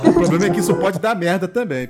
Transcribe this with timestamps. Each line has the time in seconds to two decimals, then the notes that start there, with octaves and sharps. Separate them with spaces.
0.01 D#2 D3 F3 C4
0.40 F4
0.50 G4
0.59 G#4
0.69 B4